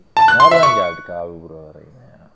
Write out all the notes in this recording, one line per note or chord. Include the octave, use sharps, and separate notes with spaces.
A5
F#6
C6
E5
C#6